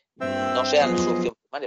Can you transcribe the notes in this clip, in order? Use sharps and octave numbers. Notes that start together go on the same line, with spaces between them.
G2 C4 E5 G5 E6
F3 F#3 B3 F4 G#4 C5 D#5